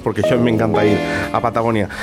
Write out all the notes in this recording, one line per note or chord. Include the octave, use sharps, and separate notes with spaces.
E2 D#5
D4 F4 G#4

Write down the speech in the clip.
porque yo me encanta ir a Patagonia.